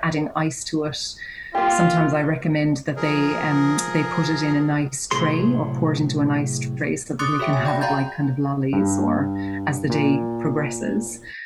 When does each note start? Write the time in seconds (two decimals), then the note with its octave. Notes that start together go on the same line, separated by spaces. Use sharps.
1.55 A#3 F4 G4
2.97 F3 G#4 A#4
5.11 A2 C3 F#3 G#4 C6
7.19 C6 D6 D#6 F#6 A6 C#7
7.39 F#4 G#4 C#5 E5 G5
7.53 G#5
7.65 D5 G5 B5 A#6
7.81 F5 G5 A#5 C6 G6 A6
8.73 G2
9.90 A#2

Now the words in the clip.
Adding ice to it. Sometimes I recommend that they um, they put it in a nice tray or pour it into a nice tray so that they can have it like kind of lollies or as the day progresses.